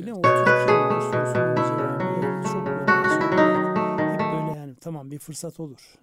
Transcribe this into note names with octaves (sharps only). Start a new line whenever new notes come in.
B2 C#5
B2 B4
A3 G#4
A3
B2
B2
A3 E4
C#3
F#3
C#3
A3
C#3
A3 F#4
F#4
D#3
E4
F#3
D#4
D#3
A3
D#3
A3